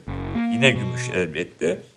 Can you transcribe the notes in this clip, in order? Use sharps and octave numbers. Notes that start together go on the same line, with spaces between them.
F#1
A#3
B2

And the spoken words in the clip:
yine gümüş elbette.